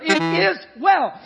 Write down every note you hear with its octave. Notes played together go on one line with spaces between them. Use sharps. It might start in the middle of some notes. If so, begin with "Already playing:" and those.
G3
D#4
E3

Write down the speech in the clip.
It is well.